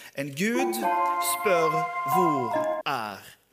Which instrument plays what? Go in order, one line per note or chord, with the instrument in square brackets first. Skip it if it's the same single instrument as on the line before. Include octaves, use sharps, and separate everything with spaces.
[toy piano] F4 G5
[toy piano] D4 C#5 A5 [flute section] F5 C6
[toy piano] F#5 B5
D4 D#5 A#5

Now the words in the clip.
En Gud spør 'Hvor er du?'